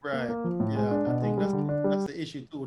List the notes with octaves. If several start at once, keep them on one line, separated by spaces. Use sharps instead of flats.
A#3
A#3
F3
A2
G#3
D4
B2
G#3
G3
D3
D4
G3